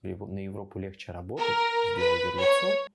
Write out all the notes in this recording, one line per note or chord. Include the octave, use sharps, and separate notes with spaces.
A#4
B4
C#5